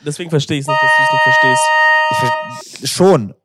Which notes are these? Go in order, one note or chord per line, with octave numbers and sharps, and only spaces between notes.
D#5 A#5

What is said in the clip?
deswegen verstehe ich es nicht, dass du es nicht verstehst. Ich ver- schon.